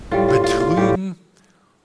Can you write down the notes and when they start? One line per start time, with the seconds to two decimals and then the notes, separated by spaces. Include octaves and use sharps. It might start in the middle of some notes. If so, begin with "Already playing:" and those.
0.11 A2 G3 F4
0.28 F4
0.44 F4
0.60 F4
0.77 A2 G3 G4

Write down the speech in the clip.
betrügen